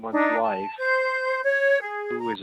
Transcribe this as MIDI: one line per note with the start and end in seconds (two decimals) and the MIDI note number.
0.12 0.37 62
0.12 0.37 63
0.41 0.74 81
0.78 1.40 72
0.78 1.40 91
1.43 1.80 73
1.80 2.17 68
2.19 2.31 82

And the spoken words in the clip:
one's life who is